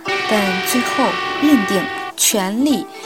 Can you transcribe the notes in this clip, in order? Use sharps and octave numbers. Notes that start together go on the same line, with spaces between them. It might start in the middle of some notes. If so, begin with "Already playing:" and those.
F#4 G4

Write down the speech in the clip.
但最后认定全力